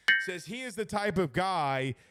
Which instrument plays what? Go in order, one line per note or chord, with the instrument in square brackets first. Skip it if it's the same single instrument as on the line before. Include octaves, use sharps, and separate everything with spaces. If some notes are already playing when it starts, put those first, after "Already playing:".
[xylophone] G6 A6 A#6 C7 C#7 F#7